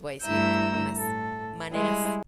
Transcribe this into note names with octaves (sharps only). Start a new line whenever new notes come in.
G2 A3 E4 A#5 E6 G6
A2 A4
G3 G#3 E4